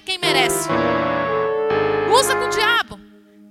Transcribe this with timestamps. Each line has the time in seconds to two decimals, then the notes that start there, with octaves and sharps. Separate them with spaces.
0.23 D#3 F3 E4 F4 G4
0.69 E2 A#2 E3 A#3 D4 C#5
1.27 D3 D4 A4
1.70 G#1 D#4 G#4
2.23 F4